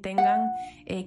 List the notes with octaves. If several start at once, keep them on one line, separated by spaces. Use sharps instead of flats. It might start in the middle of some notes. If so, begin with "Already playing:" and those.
F#5